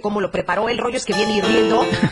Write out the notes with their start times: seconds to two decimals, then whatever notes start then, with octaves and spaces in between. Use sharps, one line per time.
1.12 D5 G#5
1.43 A2 A3 A#4
1.81 F3